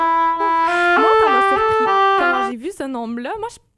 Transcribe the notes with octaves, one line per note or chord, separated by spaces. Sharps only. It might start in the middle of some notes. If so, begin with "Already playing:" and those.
Already playing: E4
E4
F4
A4
G4
A4
G4
F4
G4